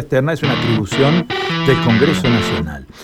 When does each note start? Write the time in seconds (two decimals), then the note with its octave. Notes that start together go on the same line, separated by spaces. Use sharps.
0.44 A#2 D#3
0.93 A#3 E4
1.30 F#4 G4
1.49 E3
1.89 F#2
2.25 F3 A3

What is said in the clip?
externa es una atribución del Congreso Nacional.